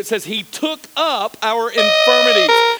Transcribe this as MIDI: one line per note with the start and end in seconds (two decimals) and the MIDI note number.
1.78 2.47 75
2.48 2.72 70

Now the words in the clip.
It says, He took up our infirmities.